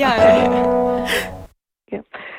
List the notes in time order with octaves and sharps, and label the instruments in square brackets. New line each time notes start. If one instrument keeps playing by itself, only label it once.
[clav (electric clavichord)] F#2 [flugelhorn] B3 [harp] E5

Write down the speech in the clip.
Jā, jā. jā.